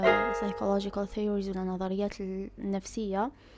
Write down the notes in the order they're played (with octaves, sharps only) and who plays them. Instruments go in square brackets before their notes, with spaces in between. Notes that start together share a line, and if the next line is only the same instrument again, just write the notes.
[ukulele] G#4 A#4 C5 E5